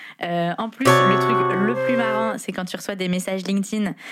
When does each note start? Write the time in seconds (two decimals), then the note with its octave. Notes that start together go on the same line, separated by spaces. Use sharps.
0.85 C3 F#4 C#5 A5
1.75 C5